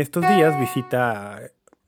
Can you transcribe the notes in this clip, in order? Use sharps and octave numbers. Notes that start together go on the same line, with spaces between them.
F#4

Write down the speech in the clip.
estos días visita